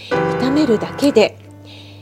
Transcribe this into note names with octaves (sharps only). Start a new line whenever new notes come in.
F#1 F#2 E3 G4 B4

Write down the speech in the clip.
炒めるだけで